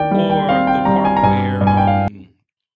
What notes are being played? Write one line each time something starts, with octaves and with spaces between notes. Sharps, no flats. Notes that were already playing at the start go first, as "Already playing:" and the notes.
Already playing: D#3 D5 G5
G3
G5
C4 F5
G5
G3 A#5
G#5
A#5
G2 G#5
G2
G#5
G5
F5